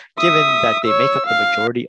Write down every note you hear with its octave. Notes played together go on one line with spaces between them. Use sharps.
E5 D#6
C#5 E6
F5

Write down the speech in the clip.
given that they make up the majority